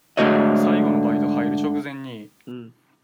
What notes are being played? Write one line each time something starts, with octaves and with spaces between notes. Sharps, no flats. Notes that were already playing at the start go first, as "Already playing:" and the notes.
G#2 D3 A3 F#4 C#5 D#5